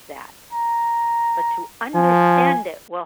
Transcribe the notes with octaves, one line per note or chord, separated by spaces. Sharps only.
A#5
F3 G#5